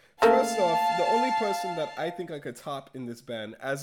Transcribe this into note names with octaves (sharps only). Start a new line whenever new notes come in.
C#3 A3 A#3 F5 A5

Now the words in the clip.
First off, the only person that I think I could top in this band, as